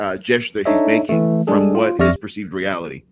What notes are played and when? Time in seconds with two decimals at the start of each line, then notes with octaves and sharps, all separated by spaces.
0.65 D4 D#4 A4 C#5 D#5 E5
1.09 E3 A3
1.47 G3 G#3 D4 G#4 A4
1.75 F4
1.99 F2 D5 E5 C#6 F6 A#6